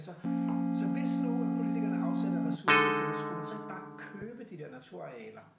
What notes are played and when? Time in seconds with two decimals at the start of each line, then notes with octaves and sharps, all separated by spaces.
0.24 F3 A#3 C#4
2.68 D3 G#3 D#4 A4 D#5